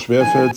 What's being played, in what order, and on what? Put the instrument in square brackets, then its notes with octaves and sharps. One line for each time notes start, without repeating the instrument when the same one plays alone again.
[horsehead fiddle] G#5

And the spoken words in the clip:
schwerfällt,